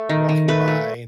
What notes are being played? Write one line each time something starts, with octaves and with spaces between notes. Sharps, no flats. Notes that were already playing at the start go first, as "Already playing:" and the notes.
Already playing: A3
D#3
D#3
A3 B4
A3